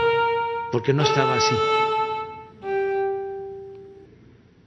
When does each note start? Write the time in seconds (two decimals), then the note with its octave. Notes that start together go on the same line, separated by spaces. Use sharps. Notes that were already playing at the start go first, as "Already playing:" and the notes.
Already playing: A#4
1.00 A4
2.64 G4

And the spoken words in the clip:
porque no estaba así.